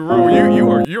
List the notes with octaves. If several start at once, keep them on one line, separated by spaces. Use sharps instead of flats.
A#2 F4
G#3 C4
A#2